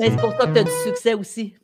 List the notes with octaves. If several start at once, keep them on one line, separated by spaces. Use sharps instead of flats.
B2
D#5
D#3
B4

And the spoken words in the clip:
Mais c'est pour ça que tu as du succès aussi.